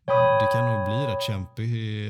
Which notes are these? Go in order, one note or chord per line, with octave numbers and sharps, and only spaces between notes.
C#5 G5 B5 D#6